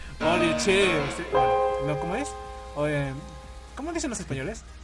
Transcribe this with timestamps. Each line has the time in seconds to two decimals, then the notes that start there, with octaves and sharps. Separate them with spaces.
0.21 A2 A#3 D#4 D5
0.38 D#4 D#5
0.58 B2
0.82 D#3 A3 B3 C#5
1.00 E4 C5
1.32 G#4 C5 G5